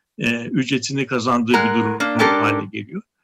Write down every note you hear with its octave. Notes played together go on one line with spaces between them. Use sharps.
G#3 A#4 F#5 A#5
A#3 D4
G#3 C#4 D4 G4 A4 A#4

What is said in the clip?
e, ücretini kazandığı bir durum haline geliyor.